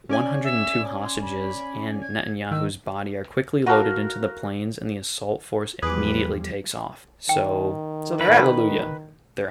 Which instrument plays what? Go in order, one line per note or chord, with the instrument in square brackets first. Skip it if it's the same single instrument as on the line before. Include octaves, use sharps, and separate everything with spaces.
[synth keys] C#4 D5 G#5
[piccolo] E5
C6
B5
G#6
[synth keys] D#3 [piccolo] E6
[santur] F#4 A#4 F5 [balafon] F#5 A5
[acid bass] E2 [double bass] F3 G3 [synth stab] G#4 D6 [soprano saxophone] B4
[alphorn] D#3 [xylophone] G5
[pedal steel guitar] B4 B5